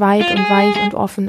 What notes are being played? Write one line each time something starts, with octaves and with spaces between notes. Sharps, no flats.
F4
G#4
G#4